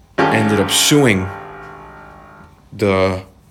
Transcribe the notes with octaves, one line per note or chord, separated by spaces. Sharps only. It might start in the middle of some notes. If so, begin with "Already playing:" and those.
G#1 G2 C#4 F4 G4 A4